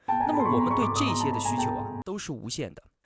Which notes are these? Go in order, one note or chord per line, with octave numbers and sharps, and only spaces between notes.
G5 A5
G#5 A#5
A5 B5
C6
B5 C#6
A#5 C6
B5 C#6
C6 D6
C#6 D#6
A#5 C6
A5 B5
A5 B5
G#5 A#5
G5 A5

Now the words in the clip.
那么我们对这些的需求啊，都是无限的。